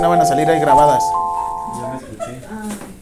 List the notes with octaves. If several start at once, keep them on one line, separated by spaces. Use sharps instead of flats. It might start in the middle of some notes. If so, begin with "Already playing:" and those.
Already playing: F4 A4 C5 F5 G5
F5
G5
A5
C6
A#5
E5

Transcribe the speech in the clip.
no van a salir ahí grabadas. Ya me escuché.